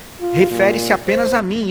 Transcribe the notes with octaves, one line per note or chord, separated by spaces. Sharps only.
F4
A#2
C5